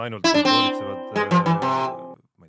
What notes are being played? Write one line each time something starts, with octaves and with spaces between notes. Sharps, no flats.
E4
D4
C4
G#3
F3
E3
C3